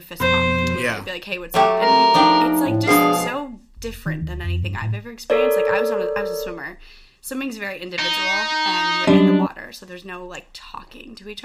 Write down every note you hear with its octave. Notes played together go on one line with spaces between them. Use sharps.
F2 B2 C5
F#3 A3 G4
C4 A#4
F3 D4 D#4 G5
A2
B2 F3 G#3 D4 G#4 F5
F1
D#3
D2
F2
G2
A2
A4 A#4 C#5 D5
D#4
F#3 G3 C#4 D4 G4 D#5